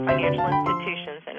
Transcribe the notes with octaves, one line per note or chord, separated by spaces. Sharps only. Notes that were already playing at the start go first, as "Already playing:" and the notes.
Already playing: C3
D2 C5 E5
B4 D5
D2
F5 A5
D3 G5 B5
F3 C6 E6